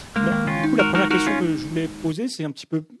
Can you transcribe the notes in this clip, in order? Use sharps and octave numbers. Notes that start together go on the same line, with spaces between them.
G#3 A#3
D#3
D#3 C#4 F4
D#4
G#3 F#4 A#4
D#4 F#4 A#4
D#4 F#4 A#4
C#4 D#4 F4